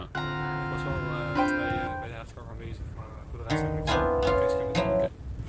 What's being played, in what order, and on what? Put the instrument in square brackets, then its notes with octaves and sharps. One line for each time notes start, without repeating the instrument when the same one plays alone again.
[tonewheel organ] D3 [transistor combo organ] C4 F4 [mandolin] F#5 A#5
[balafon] D4 [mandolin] B4 C5 G5
[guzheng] D3 D#3
B3 C4 D4 E4 F4 G#5
B3 C#4 F4
F3 F#3 E4